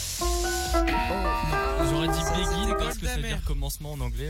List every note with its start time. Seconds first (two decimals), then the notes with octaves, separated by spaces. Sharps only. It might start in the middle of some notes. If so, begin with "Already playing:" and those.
0.21 F4
0.44 F#5
0.74 E4
0.93 A#4
1.24 D5
1.52 G4
1.79 E4
2.08 G4
2.26 G4
2.71 D#5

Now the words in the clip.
Oh Non. J'aurais bah dit ça, begin parce que ça veut dire commencement en anglais.